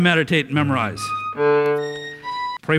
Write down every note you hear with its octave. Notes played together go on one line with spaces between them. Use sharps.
G#2
D#6
D3
A#6
B5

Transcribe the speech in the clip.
meditate and memorize? Pray